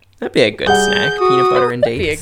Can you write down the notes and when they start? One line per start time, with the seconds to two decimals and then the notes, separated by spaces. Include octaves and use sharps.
0.67 G3 G#4 F#5 G6
1.21 F#4 D#6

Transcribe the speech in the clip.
That'd be a good snack. Peanut butter and dates.